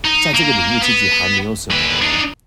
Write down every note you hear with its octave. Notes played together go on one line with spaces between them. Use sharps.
D#4
A#3
B3
D3 B4
D4 D#4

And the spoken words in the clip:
在这个领域自己还没有什么